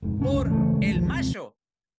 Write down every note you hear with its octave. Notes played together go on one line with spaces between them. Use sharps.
F1 G#2
G1 C#2 F#2 C#4
C#3 E3 A3
A#1 G#3
D#2 F3
C3